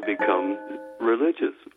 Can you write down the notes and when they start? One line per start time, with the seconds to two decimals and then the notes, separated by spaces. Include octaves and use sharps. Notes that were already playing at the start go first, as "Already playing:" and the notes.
0.03 D#5
0.19 D#4 C5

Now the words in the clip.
become religious.